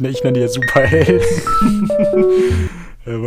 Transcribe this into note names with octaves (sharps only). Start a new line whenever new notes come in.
B4
A#6
F#2
A#4
E6
G#3
D5
F#4
F2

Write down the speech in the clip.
ich nenne die jetzt Superhelden. äh,